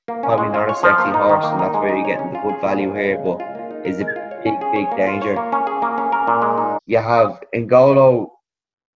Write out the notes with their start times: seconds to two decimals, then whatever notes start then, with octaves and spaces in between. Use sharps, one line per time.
0.08 A#3
0.23 C#4
0.38 G#3
0.54 F4
0.69 C#5
0.83 F3
0.98 A#3
1.14 D#4
1.29 D#3
1.44 A#3
1.59 D#4
1.74 G#3
1.89 D#4
2.05 C#5
2.19 C#4
2.35 F4
2.49 G#4
2.65 A#2
2.80 F3
2.96 G#3
3.10 C#3
3.26 G#3
3.40 F4
3.55 A#3
3.71 D#4
3.85 A#4
4.01 G#3
4.16 F4
4.31 C#5
4.46 C#4
4.61 G#4
4.76 C#5
4.92 A#3
5.07 F4
5.22 C#5
5.36 A#3
5.52 C#4
5.67 G#4
5.82 A#3
5.98 C#4
6.12 A#4
6.27 A#2
6.42 G#3
6.58 D#4